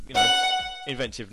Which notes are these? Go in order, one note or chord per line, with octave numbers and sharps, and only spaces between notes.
F#5